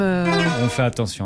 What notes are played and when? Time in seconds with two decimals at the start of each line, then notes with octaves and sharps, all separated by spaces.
0.25 E4
0.32 G4
0.39 D#4
0.46 A#3